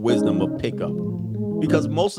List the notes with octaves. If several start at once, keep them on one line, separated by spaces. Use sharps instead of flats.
G#3 C#4 D#4
F3
C3
C3
G#3
F3
A2
A2
G#3
E3
A2 C4 D4
A2